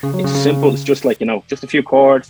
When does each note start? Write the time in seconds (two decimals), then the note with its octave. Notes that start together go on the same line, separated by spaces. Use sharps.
0.03 C#3
0.14 F#3
0.24 C#3
0.35 C#3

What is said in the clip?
it's simple. It's just like you know, just a few chords.